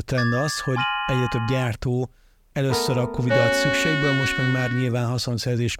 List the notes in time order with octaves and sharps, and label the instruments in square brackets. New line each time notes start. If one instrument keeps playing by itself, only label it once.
[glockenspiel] D6 G#6 A6
G#5 C6 F6 A#6 D#7 F#7
[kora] A3 B3 A#4
[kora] C#4 [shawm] F#4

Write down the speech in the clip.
trend az, hogy egyre több gyártó először a Covid alatt szükségből, most meg már nyilván haszonszerzés